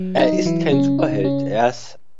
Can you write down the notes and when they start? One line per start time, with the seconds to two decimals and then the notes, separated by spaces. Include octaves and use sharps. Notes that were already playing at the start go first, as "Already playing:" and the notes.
Already playing: F#3
0.19 D#4
0.33 F#3
0.45 E3 E4
0.72 C#3 C#4
0.99 D#4
1.12 C#3
1.24 C#4